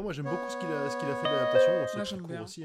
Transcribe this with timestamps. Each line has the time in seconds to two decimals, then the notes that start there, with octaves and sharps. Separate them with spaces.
0.25 B3 C#5
1.25 D#5
1.55 C5